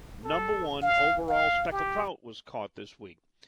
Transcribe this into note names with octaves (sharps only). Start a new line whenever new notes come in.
A4
F5
F5
G4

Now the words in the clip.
number one overall speckled trout was caught this week.